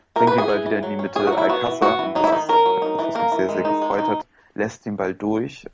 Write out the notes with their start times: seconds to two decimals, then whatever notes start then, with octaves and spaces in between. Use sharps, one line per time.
0.16 E3 A#4
0.27 B4
0.33 E3
0.38 G#4
0.50 E3
0.66 E3
0.83 F#3
0.99 C#4
1.15 C#4 G#4
1.27 F#4
1.32 F#3
1.38 E4
1.49 B3 F#4
1.66 E3
1.82 B3 F#4
1.99 E3
2.15 F#3 D#4
2.24 E4
2.32 D#3 D#4
2.49 C#4 A#4
2.66 F#3
2.82 D#4
2.99 E3
3.15 A#3 A#4
3.32 E3
3.49 G#3
3.65 D#4
3.82 G#3
3.99 D#4